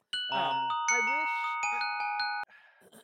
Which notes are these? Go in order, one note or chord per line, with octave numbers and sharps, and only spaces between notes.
F#6 F#7
A#5
A#5
D#6
F#6 C#7
A#5
A#5
D#6
G#5 D#7
F#6
G#5
F#6